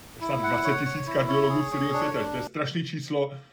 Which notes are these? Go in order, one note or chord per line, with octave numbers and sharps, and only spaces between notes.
E4
F#5
C#5
C#5
E4
C#5
G#4
C#5
D4
D4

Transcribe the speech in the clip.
snad 20 tisíc kardiologů z celého světa. Že to je strašný číslo,